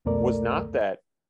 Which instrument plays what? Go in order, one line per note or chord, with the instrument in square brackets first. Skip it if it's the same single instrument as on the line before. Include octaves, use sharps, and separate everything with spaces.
[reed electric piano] C2 F2 B2 A3 A#4 D5